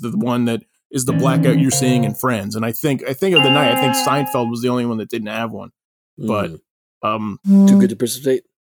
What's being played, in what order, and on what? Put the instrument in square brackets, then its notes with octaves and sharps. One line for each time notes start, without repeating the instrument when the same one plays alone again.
[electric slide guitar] D#3 E3 C4 C#4 D5
C#3 A#4 C5 F5
[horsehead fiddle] C4 [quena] G#5 [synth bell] F7
[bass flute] G3